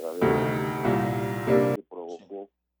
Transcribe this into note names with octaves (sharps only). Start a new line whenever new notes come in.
D2 C3 D#3 A3 D#4
C2 A#2 G3
C3 G3 A#3 D4